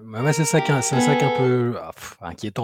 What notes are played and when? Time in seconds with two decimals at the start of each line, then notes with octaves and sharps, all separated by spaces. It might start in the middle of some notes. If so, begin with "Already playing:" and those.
0.19 A#4
0.58 G4
0.93 B3 G#4 A4